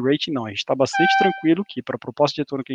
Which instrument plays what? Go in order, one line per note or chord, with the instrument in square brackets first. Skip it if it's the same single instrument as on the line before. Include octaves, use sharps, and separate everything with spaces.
[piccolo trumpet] G5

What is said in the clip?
rating, não, a gente está bastante tranquilo que para a proposta de retorno que a